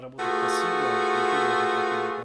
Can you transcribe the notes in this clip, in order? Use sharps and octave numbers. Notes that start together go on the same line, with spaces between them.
A3 F4 F#4 G#4 B4